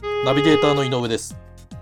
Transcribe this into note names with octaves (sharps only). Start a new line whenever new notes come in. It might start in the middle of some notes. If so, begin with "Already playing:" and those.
G#4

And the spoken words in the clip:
ナビゲーターの井上です。